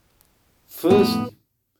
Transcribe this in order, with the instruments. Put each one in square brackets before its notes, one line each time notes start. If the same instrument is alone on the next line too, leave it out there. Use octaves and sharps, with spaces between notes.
[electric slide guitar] F2 A2 [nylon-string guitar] B3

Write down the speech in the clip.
Firstly,